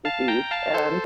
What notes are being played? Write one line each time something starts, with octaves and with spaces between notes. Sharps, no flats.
F5 A5
G5 A#5
F5 A5
A4 C5